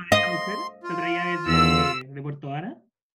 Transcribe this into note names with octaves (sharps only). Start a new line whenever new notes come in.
D#5 C6
F4
E2 E6